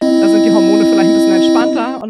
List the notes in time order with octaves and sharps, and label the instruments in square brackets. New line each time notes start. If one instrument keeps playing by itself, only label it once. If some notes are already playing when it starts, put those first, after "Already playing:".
[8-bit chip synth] C4 E4 D#5